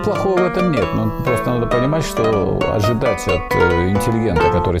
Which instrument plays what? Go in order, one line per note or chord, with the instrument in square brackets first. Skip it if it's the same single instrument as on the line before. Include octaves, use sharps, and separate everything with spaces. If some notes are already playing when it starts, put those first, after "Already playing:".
Already playing: [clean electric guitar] F3
[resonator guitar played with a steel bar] D5
[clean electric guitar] A#3 [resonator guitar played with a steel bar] D#5
[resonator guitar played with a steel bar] D5
D5
[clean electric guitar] E3 [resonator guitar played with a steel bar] C#5
[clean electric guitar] A3 [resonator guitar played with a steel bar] C#5
[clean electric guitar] G3 [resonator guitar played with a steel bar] D#5
[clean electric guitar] F#2 [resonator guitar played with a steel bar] D5
[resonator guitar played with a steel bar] D#5
D5
[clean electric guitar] F#3 [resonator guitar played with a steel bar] C#5
[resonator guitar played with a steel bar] D#5
[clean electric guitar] B3 [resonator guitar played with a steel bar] D5
[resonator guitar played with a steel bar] C#5
[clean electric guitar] B3 [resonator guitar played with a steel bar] B4
[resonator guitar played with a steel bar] A#4
B4
[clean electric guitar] A#2 [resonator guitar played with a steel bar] B4
[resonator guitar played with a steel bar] A#4
[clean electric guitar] F3 [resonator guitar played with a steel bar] A4